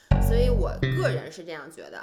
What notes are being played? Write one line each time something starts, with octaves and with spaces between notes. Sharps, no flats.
F#1
C3